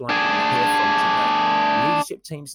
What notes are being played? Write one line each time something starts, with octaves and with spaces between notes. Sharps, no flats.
D4 G#4